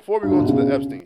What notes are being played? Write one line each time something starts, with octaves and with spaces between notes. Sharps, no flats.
G2
D3
B2
C#3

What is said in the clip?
before we go to the Epstein